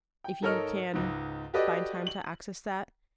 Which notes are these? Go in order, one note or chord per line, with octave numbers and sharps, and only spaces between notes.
G5
G#2 A4 A#4 C#5 D#5 F6
C#2 G#2
F#4 G4 A4 B4 D5 D#5
F#7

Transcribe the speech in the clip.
if you can find time to access that